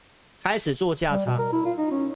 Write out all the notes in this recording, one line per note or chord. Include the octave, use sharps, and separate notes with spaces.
G3
B2
A#4
E4
F4
D#4
C#4